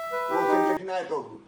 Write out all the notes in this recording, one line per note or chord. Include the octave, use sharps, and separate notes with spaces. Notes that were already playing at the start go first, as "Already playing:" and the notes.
Already playing: E5
B4
G4
D#4